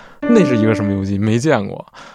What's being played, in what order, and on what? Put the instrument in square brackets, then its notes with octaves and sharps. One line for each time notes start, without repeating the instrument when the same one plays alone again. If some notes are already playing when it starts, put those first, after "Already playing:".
[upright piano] D4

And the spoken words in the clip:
那是一个什么游戏？没见过。